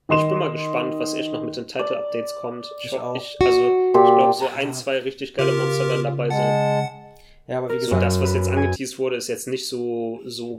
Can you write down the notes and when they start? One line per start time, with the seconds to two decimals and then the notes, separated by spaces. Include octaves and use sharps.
0.09 D#3 D#5 C6 E7
1.79 D5
3.41 F#4
3.94 A#2 F4 G4
5.39 C#3 F4 G4 A#4
6.30 G#3 F#5 A5
7.69 A#4
7.91 F#2
8.25 B4
8.57 G#5